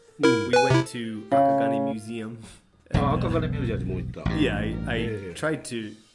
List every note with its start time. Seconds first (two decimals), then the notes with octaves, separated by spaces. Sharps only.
0.23 E4 A#4
0.53 B4 G#5
0.70 C3 E4
1.32 C#3
2.94 E1 B1 G2 C3
4.25 A1 G2